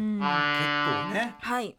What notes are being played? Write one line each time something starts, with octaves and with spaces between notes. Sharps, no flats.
D3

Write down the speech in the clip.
うん。結構ね。はい。